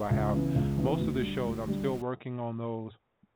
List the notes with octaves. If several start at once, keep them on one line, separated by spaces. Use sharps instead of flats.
C#2
C#3 E3 B3
C#2
C#3 E3 B3
D2
D3 G3
D2
D3 G3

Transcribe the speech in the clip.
I have most of the shows. I'm still working on those